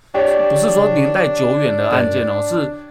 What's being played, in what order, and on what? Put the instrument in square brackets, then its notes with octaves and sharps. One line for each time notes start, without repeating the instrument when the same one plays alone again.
[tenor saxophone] D4 [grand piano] G4 C#5 D5